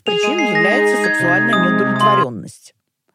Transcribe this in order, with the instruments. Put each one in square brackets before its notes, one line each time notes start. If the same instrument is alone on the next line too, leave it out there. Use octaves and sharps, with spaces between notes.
[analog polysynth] G#4 [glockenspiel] F7
[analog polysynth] G#3 [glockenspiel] D#7
[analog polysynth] G#3 [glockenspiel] C7
[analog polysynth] G#3 [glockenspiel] A#6
[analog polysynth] D#4
D#4
[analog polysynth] D#4 [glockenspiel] G#6
[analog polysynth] C3
[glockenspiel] G#6
[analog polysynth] D#4
[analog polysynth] G#3 [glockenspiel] D#6
[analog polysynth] C3
C3
[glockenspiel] D#6
[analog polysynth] F4 [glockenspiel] C6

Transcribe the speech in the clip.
причин является сексуальная неудовлетворенность.